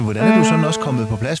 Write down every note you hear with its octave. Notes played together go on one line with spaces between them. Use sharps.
A3